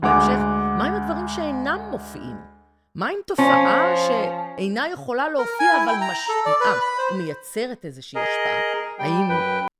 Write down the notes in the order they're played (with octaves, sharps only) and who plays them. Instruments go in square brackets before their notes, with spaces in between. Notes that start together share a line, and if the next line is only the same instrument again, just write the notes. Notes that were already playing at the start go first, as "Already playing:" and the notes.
[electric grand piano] D2 G#3 F#5 G#5 D6
[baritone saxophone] F3 [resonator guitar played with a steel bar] C#4
[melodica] A#4
G#5
E4
G5
A#5
A4
D5
B4
B5
C5
[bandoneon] G#4 A#4 D#5
G3 G5
F#2 B4 G5